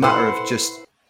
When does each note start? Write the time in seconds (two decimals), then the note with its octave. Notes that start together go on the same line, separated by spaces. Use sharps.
0.02 E4 A4 B4 C5 F#5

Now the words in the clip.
matter of just